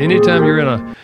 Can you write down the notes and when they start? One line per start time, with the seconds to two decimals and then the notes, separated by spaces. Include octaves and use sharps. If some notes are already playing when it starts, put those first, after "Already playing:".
Already playing: A#2 G#3 C4
0.11 A#2 G#4
0.26 A#2 G4
0.39 A#4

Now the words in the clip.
Anytime you're in a